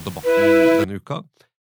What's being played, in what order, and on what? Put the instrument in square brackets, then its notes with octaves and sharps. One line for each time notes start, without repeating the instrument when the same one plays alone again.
[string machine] E4 [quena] B4